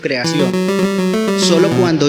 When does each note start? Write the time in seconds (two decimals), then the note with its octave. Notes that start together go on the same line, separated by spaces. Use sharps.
0.24 E3
0.39 F#3
0.54 F#3
0.68 G3
0.79 F#3
0.83 G3
0.98 F#3
1.14 A3
1.28 G3
1.42 F#3
1.57 E3
1.71 B2